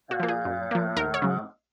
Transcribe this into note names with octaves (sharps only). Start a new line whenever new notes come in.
F#4
F3 A#3
G#4
F#2
F3 A#3
D#2 A#4
C#5
C#3 F#3